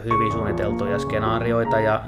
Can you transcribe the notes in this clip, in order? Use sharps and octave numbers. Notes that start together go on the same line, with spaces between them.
C#3 C#6
E2
F3
A#3
C#3
E2
F3
A#3
C#3 A#5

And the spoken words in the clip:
hyvin suunniteltuja skenaarioita ja,